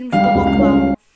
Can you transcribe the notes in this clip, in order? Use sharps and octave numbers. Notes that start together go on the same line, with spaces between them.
G3 F5
F5
C#2
F5
C#4